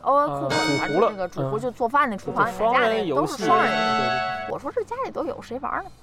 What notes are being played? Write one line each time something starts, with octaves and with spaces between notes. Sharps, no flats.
A#3 D#4 F#5
B2 F#3
A3 C#5 E5 F#5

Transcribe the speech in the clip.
Overcook，煮糊了反正就是那个煮糊就做饭那厨房打双架那个都是双人游戏。对对。我说这家里都有，谁玩呢？